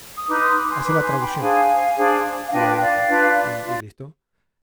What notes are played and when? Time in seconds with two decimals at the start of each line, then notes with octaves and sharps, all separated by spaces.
0.18 D#6
0.28 D#4 B4 B5 D6
0.42 C6 D#6
0.56 B5 D6
0.70 G#5 C6
0.84 D#4 B4 B5 D6
1.02 G#5 C6
1.22 G5 B5
1.40 D4 G#4 C5 F5 G#5
1.96 D4 G#4 C5
2.47 F5
2.52 D4 F4 B4 D#5 G5
2.69 G5
2.80 D5 F5
3.08 D4 F4 B4
3.63 F4 D5